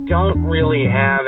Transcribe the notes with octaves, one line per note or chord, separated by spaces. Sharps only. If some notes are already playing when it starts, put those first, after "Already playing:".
Already playing: C#4
E2
E2 D4
B2 C#4
G#2 F#3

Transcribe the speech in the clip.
don't really have